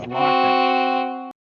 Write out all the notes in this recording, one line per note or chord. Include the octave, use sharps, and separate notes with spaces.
C4 F#4